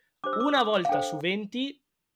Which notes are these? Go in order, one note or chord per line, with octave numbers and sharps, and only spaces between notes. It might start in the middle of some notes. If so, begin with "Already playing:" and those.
D4 G4 C5 D6
E6
D6
D6
F5
D4 A4 C5 G5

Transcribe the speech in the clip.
una volta su 20